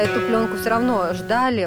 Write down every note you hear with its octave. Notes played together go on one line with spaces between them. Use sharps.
F#3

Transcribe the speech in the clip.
эту пленку все равно ждали.